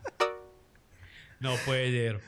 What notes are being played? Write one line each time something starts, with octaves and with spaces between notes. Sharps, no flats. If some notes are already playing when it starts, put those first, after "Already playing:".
F#4 A#4 D5 D#6 E6